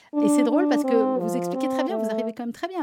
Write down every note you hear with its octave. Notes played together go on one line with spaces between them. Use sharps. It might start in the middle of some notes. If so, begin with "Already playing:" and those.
D4
D4
C4
F3
C4
A3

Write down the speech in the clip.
Et c'est drôle parce que vous expliquez très bien, vous arrivez quand même très bien